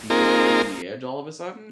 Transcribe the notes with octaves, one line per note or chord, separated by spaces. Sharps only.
A#3 C4 D#4 F4 G#4 A#4